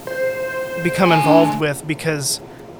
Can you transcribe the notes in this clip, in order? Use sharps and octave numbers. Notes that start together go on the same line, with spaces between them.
C5
A3 G#5
D4